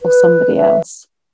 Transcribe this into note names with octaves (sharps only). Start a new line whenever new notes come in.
B4
E5